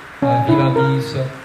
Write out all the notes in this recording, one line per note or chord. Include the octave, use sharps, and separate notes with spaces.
C#4
E4
A#4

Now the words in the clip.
a vir à missa,